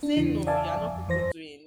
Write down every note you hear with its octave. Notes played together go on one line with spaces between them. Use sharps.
D4
E2 C#3 E3
D5 E5 F5 G#5 A5 D6
F2
G#1 F2 E3 C5 A#6